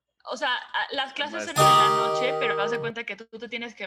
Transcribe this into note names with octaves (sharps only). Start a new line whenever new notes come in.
D#3 G4 D#5 G#5